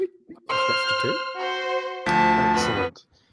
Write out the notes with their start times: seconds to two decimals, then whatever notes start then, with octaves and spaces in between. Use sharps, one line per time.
0.50 C5 C6 F6
1.36 F#4 C5
2.06 D2 F3 A5 B6
2.54 F2 B3 B4